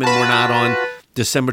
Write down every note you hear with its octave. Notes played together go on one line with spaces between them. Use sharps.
F4 F#4 B4 A5